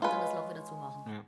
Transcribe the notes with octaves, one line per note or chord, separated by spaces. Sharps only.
G#3 F4 B4 C#5